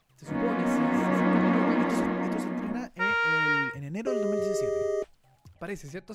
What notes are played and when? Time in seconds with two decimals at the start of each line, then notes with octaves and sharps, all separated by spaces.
0.26 F#3 A#3 B3 C#4 D#4 F4
3.00 A#4
4.07 G4 G#4 D#5